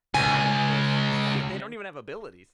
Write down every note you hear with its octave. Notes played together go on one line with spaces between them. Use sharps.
C#2 G#5